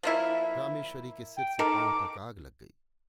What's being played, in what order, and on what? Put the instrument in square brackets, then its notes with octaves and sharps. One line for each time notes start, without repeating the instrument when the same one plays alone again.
[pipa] F3 A#3 E4
[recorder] G5
[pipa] D#4 A4 A#4 [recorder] D6